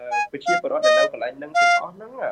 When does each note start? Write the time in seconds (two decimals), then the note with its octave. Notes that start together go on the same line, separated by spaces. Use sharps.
0.11 G#5
0.46 F5
0.83 D#5
1.55 F5